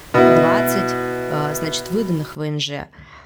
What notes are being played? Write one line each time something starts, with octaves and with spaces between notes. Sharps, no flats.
B2 E4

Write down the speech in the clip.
20, а, значит, выданных ВНЖ.